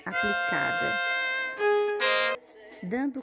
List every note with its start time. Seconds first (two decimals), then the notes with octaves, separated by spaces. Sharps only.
0.13 C5 F5
1.58 G#4 G#5
2.01 A#3 C5 D#5